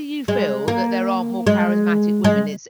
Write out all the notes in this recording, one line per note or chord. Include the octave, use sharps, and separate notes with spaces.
G#3
A#3
G#3
G#3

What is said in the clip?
you feel that there aren't more charismatic women? It's